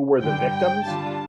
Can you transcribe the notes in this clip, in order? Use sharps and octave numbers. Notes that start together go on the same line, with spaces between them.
G2 D3 G3 G5
G5
D3 G3 D4 F4 A5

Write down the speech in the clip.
were the victims.